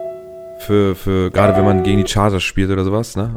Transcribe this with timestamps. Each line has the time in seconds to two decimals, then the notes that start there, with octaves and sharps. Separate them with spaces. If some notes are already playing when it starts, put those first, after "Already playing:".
Already playing: F#4 E5
1.38 D5
1.46 E5
1.55 F#4 F#5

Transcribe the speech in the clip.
Für, für, gerade wenn man gegen die Chargers spielt oder sowas, ne?